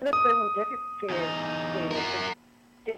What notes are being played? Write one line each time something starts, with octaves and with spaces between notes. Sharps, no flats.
D#6
E2 D#4
F#4 A#4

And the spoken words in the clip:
les pregunté que, qué